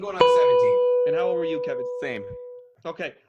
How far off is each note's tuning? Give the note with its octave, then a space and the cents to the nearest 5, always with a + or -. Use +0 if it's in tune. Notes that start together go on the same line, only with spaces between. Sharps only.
B4 +0